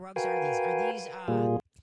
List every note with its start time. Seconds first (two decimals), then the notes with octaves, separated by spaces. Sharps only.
0.16 F#4 A#4 B4 F5 G5 G#5
1.28 A#2 G3 A#3 F4 G#4